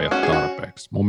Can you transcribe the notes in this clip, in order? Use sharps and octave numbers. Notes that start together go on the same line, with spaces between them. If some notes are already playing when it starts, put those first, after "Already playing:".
Already playing: G#3
C#4 F#4
G#4
F#4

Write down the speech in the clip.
ei ole tarpeeksi. Mun